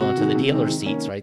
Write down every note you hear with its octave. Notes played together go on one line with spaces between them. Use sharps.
C3 F#4
D#3 G#3
C3
D#3 G#3 C4
D#3
A#3 C#4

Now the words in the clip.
on to the dealer seats, right?